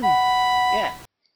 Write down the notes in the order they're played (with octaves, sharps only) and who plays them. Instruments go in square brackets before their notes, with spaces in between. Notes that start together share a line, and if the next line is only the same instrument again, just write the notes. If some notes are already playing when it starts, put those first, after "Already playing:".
[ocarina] F#5 [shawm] B5